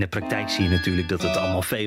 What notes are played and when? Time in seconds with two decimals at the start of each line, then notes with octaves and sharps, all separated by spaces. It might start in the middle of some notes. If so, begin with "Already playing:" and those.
0.22 A3 C4 D#4
0.61 D4 G#6
1.20 F#3 E5 D6 D#6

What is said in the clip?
de praktijk zie je natuurlijk dat het allemaal veel